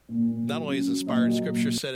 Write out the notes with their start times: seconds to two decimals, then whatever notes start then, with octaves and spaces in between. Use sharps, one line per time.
0.09 A#2
0.28 A#2
0.49 F#3
0.68 C#4
0.87 F#3
1.06 A#2 D#5
1.27 F#3
1.47 A#2